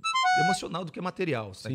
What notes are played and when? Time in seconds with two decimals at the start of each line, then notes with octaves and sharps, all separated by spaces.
0.04 E6
0.14 C6
0.24 F#5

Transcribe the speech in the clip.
emocional do que material, tá Sim.